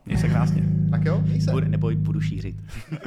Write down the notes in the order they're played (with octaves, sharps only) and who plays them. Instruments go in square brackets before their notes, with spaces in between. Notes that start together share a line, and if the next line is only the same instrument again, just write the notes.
[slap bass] G#1 F#3